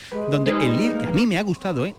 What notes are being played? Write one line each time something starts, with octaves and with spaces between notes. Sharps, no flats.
G#3 G4 B4
G3 G#3 D#4 B4 C5
A#3